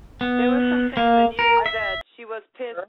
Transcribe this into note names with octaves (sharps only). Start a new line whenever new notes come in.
B3
A#3
A#4
E5